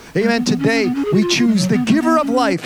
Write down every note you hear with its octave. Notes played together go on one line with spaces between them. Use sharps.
G#3
B3
B3
C#4
C#4
B3
C#4
G#4
F#4
F4
F4
G#3
F#3
B3
A3
B3
C#4